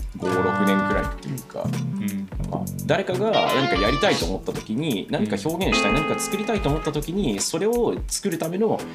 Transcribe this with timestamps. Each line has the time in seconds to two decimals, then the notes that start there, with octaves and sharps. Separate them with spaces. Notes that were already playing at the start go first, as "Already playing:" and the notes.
0.25 G2 A#2 D4 B4
1.64 C3 E3 G#3 A#3
1.93 G3
2.39 F#1
3.11 C3
3.33 A#4
3.46 D3
3.59 F4
3.76 D5
4.05 C#3
5.72 A3 C4 G#4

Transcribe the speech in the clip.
56年くらいっていうか。うん。まあ、誰かが何かやりたいと思った時に何か表現したい、何か作りたいと思った時にそれを作るための